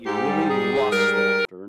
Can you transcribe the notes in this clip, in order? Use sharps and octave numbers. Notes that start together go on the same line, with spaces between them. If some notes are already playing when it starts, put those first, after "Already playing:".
G#2 G4
G3
G#2 G#4
G#2
G3 A#4
G#2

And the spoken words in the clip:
you really lust after.